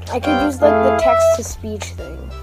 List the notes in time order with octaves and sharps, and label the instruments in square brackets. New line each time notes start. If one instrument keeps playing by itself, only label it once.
[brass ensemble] G3 B3 C4 C#5 F5 G5
A3 E4 G#4 F5
E5